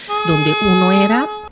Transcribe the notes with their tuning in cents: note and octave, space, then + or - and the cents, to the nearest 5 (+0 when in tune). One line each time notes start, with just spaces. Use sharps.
G#4 +35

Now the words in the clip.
donde uno era